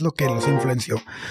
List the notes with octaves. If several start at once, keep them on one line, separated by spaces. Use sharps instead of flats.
A#2 F3 A#3 C5
A#4
G4